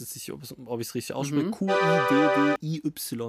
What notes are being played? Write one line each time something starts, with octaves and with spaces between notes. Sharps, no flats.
G4 B4 D5 G5 D#6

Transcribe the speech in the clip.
jetzt nicht, ob, ich es richtig ausspreche, Q-I-D-D-I-Y-A.